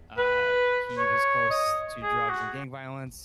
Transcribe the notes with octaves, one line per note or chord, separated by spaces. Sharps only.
B4
C#5
D#5
G#4
F#4